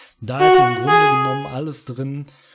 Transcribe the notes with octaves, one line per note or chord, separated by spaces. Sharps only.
F#4
G#4